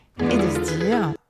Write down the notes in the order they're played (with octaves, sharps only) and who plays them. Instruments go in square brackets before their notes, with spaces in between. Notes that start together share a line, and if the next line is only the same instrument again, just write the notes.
[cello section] E2 D3 G#3 B3 [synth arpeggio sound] G#4
[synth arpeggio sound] F4
E4 G#4
F4 A4
G#4 B4
G#4 B4
E4 G#4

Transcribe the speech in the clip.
est de se dire